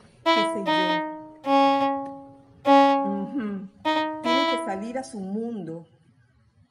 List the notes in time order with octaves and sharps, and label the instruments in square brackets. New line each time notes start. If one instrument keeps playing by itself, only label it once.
[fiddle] E4
D#4
C#4
C#4
D#4
E4